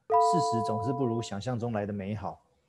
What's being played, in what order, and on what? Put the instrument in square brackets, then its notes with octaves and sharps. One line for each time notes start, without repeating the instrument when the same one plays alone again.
[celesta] A4 F5 B5